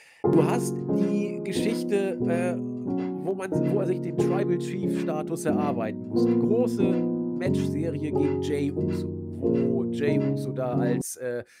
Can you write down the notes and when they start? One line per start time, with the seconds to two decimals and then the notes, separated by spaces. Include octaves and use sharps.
0.24 C#3 F#3 A#3 F4 G#4
0.88 F3 G#3 C#4
1.55 F3 B3 D#4
2.20 B2 G#3 B3
2.85 F#3 C#4 F#4
3.52 C#3 F3 A#3 D#4 A#4
4.17 C#3 F3 A#3 F4 G#4
4.83 F3 G#3 C#4
5.48 G#2 F#3 B3 D#4
6.13 A#2 F3 B3 F4 A#4
6.80 F3 B3 D#4
7.45 F#2 C#3 G#3
8.11 F#2 C#3 F#3 C#4 G#4
8.76 F#2 D#3 A#3 F4
9.43 A#2 F3 A#3 F4 A#4
10.07 C#3 G#3 D#4
10.73 C#3 F#3 B3 F#4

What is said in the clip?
Du hast die Geschichte, äh, wo, man, wo er sich den Tribal Chief Status erarbeiten musste. Große Match-Serie gegen Jay Uso, wo Jay Uso da als äh,